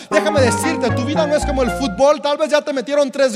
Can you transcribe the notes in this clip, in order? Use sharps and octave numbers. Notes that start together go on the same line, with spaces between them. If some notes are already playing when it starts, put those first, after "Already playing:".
G#3 G4
G#4
G2
A#4
C4 A#4
G#2 C#5
F3 G#5
A#1 G5
F3 F5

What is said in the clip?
Déjame decirte, tu vida no es como el fútbol, tal vez ya te metieron tres